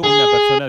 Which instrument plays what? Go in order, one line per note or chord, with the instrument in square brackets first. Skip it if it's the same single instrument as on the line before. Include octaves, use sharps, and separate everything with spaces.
[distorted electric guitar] G#4